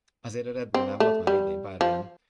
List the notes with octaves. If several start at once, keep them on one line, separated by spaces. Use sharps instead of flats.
C4
A3
G3
F3